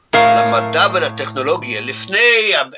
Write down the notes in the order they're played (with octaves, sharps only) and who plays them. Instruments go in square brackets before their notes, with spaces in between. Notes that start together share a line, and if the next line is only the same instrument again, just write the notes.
[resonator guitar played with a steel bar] A2 A#4 F5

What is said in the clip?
למדע ולטכנולוגיה לפני